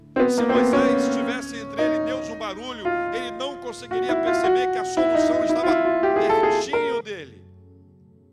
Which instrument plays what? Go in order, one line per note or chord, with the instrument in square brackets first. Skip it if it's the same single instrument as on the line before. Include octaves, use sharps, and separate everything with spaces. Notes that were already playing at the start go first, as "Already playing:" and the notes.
[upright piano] C4
B3
A#3
C4
B3
C#4
D#4
F4
F#4
E4
F4
F#4
E4
D#4
D#4
E4
F4
E4
F4
G4
G#4
A4
G#4
A#4